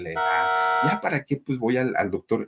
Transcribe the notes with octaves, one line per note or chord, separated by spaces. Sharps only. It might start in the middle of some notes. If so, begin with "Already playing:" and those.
A#4 E5 F#5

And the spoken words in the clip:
la edad, ya para qué pues voy al, al doctor.